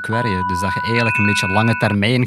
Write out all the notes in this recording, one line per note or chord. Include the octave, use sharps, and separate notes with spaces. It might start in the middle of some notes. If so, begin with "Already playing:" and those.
Already playing: F#6
B5
B5
F#6
F#6 E7
D#7
C#7 E7
F#6
F#6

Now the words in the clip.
queryen. Dus dat je eigenlijk een beetje lange termijn